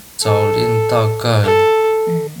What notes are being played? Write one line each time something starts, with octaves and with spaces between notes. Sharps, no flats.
A4
A4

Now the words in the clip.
早恋大概嗯，